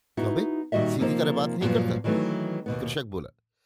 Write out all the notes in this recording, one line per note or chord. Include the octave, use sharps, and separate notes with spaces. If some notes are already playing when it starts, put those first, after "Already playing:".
B3 D#4 E4 F#4
A#2 D#3 G3 F#4 D#5 E5
C3 F3 A#3 D#4 C5
G2 A#2 F3 F#3 B3
D#3 E3 F#3 A3 B3
D#2 B2 B3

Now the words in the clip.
क्यों बे? सीधी तरह बात नहीं करता? कृषक बोला,